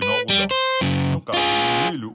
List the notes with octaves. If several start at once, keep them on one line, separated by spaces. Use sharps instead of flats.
B4
G3
C5
F#2 C#3
F4 G#4